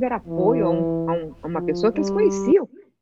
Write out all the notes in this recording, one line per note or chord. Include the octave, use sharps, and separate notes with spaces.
E3
F3
G3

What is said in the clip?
deram apoio a, um, a, um, a uma pessoa que eles conheciam.